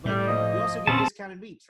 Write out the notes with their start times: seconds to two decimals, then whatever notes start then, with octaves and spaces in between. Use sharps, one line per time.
0.05 A2 G3
0.28 F3 A#3 D#5
0.87 A#2 C4 C#4 A5